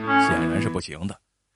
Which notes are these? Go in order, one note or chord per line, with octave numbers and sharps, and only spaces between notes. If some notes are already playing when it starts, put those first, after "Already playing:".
Already playing: A2 A3
C#4
E3 B3 E4